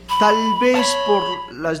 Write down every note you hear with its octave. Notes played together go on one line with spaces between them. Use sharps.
B5
C#5 A5 B5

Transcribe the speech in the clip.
tal vez por las